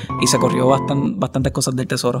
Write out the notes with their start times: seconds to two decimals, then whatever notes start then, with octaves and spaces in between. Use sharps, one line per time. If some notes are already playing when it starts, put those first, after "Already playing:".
0.09 C3 C#6
0.19 C6
0.27 B5
0.36 F3 A3 C6
0.68 C3 B5